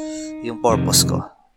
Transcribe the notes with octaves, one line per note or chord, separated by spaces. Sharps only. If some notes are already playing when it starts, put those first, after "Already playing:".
Already playing: D#4
F2 C3 D#3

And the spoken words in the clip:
yung purpose ko.